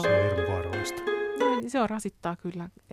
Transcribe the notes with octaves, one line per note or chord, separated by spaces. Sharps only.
G#4 C5 D5
G#4
F4 C5
G#4
B4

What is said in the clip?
se on hirmu vaarallista? No se on rasittaa kyllä